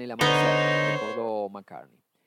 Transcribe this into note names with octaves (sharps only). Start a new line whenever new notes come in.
D3 B3 D#4 C5 C#5